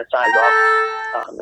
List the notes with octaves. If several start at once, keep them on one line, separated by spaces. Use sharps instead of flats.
A#5
G5
A4